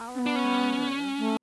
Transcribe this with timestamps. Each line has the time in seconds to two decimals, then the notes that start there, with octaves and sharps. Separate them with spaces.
0.15 C#4
0.18 B3
0.26 D4
0.36 C#4
1.18 A3